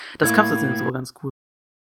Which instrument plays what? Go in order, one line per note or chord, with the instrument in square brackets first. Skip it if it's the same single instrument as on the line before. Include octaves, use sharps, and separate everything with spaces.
[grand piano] A2 A#3 [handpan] E4 [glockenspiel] G#6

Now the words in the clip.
Das Kampfsystem ist aber ganz cool.